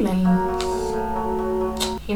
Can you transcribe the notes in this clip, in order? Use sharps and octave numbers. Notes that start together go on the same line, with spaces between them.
F#3 A#3
F#3
A2
A2
F#3
F#3
F#3